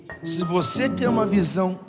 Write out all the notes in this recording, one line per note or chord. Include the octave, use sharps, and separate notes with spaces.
A#6
E3
D#6
E6
A1
F#2
C2
G#4
E2